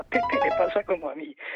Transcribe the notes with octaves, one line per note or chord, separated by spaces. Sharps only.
F5
B5
C#5
G#5
E5